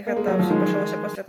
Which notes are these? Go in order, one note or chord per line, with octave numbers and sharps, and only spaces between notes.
A#3
G#3
F#3
F3
D#3 G#3